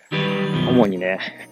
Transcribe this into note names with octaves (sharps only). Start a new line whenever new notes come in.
D#3 F#3 G3 D#4 G4 B4
F#2 B2 D#3 F3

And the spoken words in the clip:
主にね、